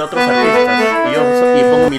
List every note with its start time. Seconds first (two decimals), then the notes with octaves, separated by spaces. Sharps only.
0.16 B3 B4
0.28 B3 B4
0.36 F#4
0.41 A3 A4
0.53 B3 B4
0.65 B3 B4
0.78 A3 A4
0.91 E4
1.03 D4
1.16 B3